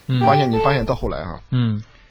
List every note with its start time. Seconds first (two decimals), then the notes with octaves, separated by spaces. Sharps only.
0.21 G4
0.53 A4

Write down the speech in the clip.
发现你发现到后来啊，嗯，